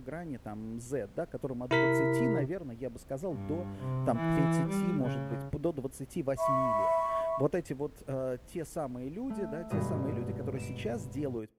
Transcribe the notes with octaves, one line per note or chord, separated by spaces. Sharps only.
C3 E4 A#4 B6
G2
C3
E3
G3
C#3
E5 B5 C#6
A3
G#1 G2 B2 D#5
D7 E7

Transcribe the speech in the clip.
грани там Z, да, которым от 20, наверное, я бы сказал, до там 30, может быть, до 28 лет. Вот эти вот э, те самые люди, да, те самые люди, которые сейчас делают